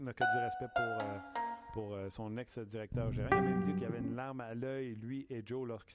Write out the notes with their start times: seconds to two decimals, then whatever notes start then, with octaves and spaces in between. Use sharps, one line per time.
0.21 F#5
0.76 F5
1.00 C#4
1.35 A#3
2.92 D1 B2
3.32 G2 F#3 G4
4.00 C4 C#4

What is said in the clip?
N'a que du respect pour, pour son ex-directeur gérant. Il a même dit qu'il y avait une larme à l'œil, lui et Joe, lorsqu'ils